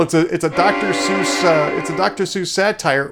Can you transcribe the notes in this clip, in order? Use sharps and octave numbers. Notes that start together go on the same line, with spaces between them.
C#4 D4 F4 G4 B4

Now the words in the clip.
It's a it's a Dr. Seuss uh, it's a Dr. Seuss satire.